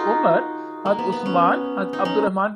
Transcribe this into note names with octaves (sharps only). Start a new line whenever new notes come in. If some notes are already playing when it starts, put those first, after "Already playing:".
Already playing: D#4 F4 F#4 G#4 A#4
A#3
B3
B3
C#4
D#4
C#4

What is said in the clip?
umar hat uthman hat abdurahman